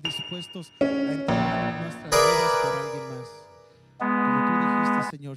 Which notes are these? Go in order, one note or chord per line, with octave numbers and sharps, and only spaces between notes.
F7
C#4
A#1
G#4 A#4 B4 D5 E5
G#3 B3